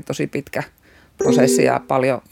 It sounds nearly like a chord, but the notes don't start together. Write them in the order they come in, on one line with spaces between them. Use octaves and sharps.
G4 A#4 B3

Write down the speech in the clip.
tosi pitkä prosessi ja paljon